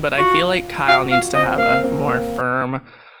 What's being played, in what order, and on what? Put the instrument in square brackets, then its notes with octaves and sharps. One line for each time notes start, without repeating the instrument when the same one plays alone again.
[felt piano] F4 [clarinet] F#4
[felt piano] F#4 [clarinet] F5
[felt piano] F4 [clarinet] F5
[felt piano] C4 [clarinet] D#5
[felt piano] A#3 [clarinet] F5
[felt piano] C4
A#3
C4
A#3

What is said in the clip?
but I feel like Kyle needs to have a more firm